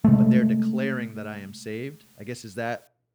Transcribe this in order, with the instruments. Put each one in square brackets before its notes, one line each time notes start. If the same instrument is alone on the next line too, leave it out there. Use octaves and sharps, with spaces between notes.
[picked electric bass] C3 G#3 A3